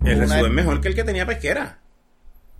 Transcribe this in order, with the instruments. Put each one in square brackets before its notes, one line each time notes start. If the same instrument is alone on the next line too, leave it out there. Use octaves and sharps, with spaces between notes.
[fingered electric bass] C#2 C#3 G#3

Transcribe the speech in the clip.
El resumen es mejor que el que tenía pesquera.